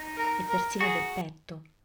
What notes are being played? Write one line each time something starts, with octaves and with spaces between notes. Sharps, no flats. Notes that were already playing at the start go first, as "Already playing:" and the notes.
Already playing: D#4
A#4
A#4
F#4 G#4